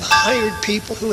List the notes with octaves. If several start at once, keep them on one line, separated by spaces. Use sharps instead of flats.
A5 D6 G6 G#6